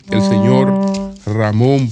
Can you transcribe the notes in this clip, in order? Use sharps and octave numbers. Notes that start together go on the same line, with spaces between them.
G3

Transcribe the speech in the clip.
el señor Ramón